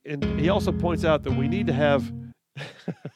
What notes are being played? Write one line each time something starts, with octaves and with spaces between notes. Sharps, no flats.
C2 F2 G#3
F#2 C3 A#3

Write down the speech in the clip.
and he also points out that we need to have.